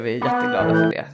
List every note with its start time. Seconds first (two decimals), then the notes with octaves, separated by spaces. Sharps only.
0.22 B3 D6
0.35 F#6
0.60 A2 E3
0.73 G6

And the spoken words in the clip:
vi jätteglada för det.